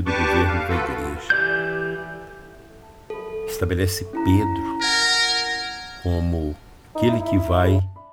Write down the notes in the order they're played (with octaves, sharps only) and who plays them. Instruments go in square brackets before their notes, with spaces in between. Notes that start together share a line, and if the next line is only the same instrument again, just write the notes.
[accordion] D4 G4 B4 A5 C#6 D6
F5
F4 F#4 A4 B4
[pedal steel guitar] E3 G4 D5 G6
[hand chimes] A4
C#4 E4 A#5
[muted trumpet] A#4 [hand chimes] F#5 G#6 A#6
[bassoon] D#4
E4
E4
C#3